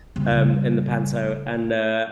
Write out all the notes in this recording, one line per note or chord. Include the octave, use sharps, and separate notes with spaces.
C#3 G3